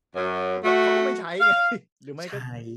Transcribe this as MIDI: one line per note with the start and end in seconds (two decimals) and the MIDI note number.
0.16 0.57 42
0.64 1.19 57
0.64 1.19 66
1.41 1.69 77